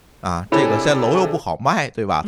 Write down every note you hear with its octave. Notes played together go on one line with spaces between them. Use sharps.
C3 D4 E4 G#4 A4 C#5 G#5 B5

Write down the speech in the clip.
啊，这个现在楼又不好卖，对吧？